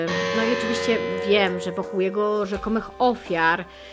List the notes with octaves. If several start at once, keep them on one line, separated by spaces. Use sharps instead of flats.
A#4 C#5